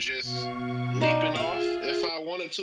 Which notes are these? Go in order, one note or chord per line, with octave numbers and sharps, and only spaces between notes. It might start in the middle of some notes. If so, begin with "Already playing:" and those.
B2 F5 C#6
D4 D#4 G5
F4 G#4 E5 F5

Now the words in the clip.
just leaping off if I wanted to.